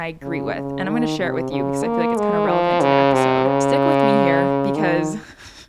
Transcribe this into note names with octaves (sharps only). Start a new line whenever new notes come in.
C#3
C#3
D#3
C3
C#3
A#3
G#3
F3
C#3
C3
C#3
D#3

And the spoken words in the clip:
I agree with. And I'm going to share it with you because I feel like it's kind of relevant to the episode. Stick with me here because